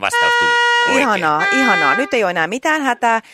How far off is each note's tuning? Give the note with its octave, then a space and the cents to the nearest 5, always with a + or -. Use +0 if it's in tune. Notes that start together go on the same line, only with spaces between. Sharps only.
A#4 +40
G4 +30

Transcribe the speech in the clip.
Vastaus tuli. Oikein. Ihanaa, ihanaa. Nyt ei ole enää mitään hätää.